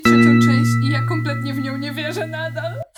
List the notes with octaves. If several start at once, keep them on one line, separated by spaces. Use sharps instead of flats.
A#2 E6 B6